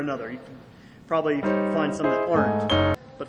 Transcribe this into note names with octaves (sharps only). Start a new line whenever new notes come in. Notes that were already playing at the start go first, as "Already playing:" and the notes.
G3 D#4 C5 C#5
E4 G#4 C5 D#5
G#2 A3 D#5 G#5
F#1 D#4 C#5 G7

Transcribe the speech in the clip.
another. You can probably find some that aren't. But